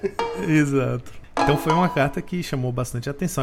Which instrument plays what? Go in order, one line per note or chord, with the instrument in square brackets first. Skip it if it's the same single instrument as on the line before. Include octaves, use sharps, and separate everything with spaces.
[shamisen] A#4
C#4 E4 G#5
B5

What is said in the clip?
Exato. Então foi uma carta que chamou bastante atenção.